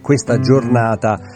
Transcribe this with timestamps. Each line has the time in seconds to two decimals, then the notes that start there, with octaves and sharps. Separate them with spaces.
0.28 C3
0.55 A#2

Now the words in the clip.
questa giornata